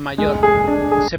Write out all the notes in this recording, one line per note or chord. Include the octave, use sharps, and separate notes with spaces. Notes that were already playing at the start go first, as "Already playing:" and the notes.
G#3
G#4
D4
G#4